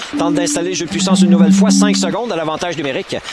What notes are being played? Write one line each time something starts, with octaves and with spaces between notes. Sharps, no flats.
D4
G3
F#3
G3
G3
F#3
G3
G3
C#4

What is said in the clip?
Tente d'installer le jeu de puissance une nouvelle fois. 5 secondes à l'avantage numérique.